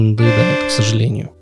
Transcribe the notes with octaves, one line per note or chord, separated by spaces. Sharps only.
D4 C5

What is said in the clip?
надоедают, к сожалению.